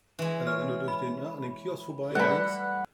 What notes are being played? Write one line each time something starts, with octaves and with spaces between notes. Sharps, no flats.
E3 G#3
C#5 F6
B5
G3 A3 B4 D5 F#5 B5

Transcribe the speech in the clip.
also wenn du durch den, ja, an dem Kiosk vorbei Ja. links,